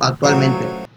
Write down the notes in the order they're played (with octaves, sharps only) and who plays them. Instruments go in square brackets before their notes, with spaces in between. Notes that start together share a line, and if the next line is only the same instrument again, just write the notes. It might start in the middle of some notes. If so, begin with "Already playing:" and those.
[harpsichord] A1 A2 F3 [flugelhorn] F#3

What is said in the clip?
actualmente.